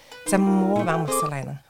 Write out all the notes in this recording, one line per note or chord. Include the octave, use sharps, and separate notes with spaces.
B4
C4 D#4 B4
D#4 F4 A#4
A#2 A3 C#4 E4
F#4 G5
C4 G#4 A4 C5 D#5 D6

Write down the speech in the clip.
Så jeg må være masse alene.